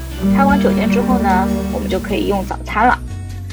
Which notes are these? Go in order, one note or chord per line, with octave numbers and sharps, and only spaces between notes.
G3 A#3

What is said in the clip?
开完酒店之后呢，我们就可以用早餐了。